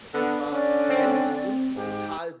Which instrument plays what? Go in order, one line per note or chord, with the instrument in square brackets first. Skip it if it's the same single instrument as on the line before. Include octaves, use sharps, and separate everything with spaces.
[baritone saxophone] D3 [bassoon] B3
[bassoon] C#4 [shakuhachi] D5
[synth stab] C4
[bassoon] G#2 [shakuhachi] G4